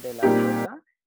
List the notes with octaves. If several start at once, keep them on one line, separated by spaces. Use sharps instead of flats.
A#2 G3 C4 D#4 G4